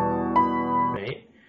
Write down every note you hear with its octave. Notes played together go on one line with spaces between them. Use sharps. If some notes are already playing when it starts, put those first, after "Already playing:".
Already playing: E2 B2 G3 A5
B5